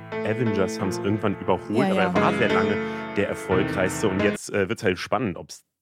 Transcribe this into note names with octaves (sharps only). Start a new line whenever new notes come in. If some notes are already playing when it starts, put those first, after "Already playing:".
Already playing: A2 E3
A3
A3
A#2 F3
F#2 C#3 E3 G#3
A3
E2 C3 D#3
G#3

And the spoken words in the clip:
Avengers haben es irgendwann überholt, ja, aber er war sehr lange der erfolgreichste und jetzt äh, wird es halt spannend, ob es